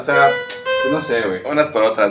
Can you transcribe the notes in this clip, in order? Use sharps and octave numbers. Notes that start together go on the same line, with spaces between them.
B4
C5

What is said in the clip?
sea, pues no sé, güey. Unas por otras.